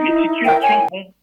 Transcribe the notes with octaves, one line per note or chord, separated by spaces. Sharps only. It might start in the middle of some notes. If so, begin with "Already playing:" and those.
Already playing: D#4
E4
E4
A#4 G5
C#5 G#5